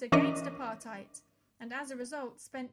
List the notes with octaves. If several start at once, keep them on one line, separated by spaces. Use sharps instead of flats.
E3 C#4 D4 A#4 D#5